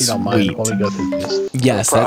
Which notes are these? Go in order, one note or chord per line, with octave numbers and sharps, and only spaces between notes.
A#3
B4
G3
C6
C#4
D5
G4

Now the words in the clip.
you don't mind, Sweet. while we go through these. Yes, problem.